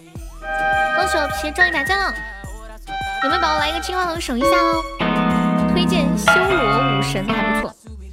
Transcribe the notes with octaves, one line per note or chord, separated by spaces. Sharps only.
D#5 G5
A#6
G5
E6 F6 A#6
E4 C#5 C#6
F3 G#3 A3 B3 D#4
E5 G#5 F6
C#3 F#4 C5 F5 D#6
A3 D4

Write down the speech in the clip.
恭喜我皮中一百赞了，有没有宝宝来一个金话筒省一下喽？推荐修罗武神还不错，